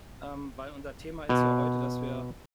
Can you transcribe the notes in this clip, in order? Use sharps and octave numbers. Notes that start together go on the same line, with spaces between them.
B2